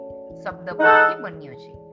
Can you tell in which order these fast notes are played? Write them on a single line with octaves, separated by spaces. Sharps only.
D#4 F#5 A4